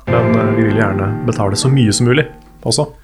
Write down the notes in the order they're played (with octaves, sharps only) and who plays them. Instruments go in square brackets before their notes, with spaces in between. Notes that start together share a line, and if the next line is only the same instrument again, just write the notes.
[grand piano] G#1 C3 F3 [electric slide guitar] A#3 G4 C5
[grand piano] D#3 F3